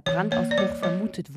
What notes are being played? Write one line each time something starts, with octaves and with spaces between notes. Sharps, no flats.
E3 C#5
A#3 C#5
D5
G3 C#5
G3 C#5